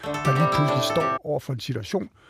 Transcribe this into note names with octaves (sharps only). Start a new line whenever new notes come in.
D3 A3
A4
G4
C3 G3 G4
E4
A2 A3 D4
A4
C3 G4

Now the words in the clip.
der lige pludselig står over for en situation,